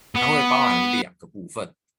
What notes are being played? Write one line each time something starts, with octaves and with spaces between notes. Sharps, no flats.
B3